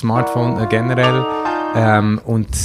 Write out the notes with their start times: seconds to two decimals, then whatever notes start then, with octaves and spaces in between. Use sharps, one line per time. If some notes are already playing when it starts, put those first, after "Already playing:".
0.16 E4 A#4 D5 F#5 C#6
0.59 F4
1.03 D#4 A4 D6 F7
1.45 F4 G#5 A5 G6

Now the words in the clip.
Smartphone äh, generell ähm, und